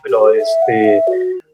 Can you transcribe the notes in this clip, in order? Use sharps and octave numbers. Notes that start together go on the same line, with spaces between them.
G4
A4
E5
F#5
E5
F#4